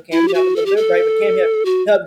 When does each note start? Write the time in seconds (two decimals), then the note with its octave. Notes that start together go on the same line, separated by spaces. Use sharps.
0.12 E4
0.28 G4
0.34 F#4
0.56 A4
0.66 G4
0.77 A4
1.65 F#4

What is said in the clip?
Cam got a little bit of break, but Cam helped helped